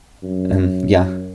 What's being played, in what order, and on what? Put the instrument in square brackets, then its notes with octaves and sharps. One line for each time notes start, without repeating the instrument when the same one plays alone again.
[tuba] F#2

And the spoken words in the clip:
ähm, ja,